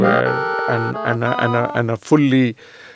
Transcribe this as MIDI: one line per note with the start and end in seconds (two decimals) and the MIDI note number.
0.03 0.20 67
0.03 0.20 75
0.03 0.20 77
0.25 0.90 67
0.25 0.90 69
0.25 0.90 70
0.25 0.90 90
0.93 1.14 57
0.93 1.14 68
1.26 1.58 59
1.26 1.58 83
1.26 1.58 87
1.59 1.78 62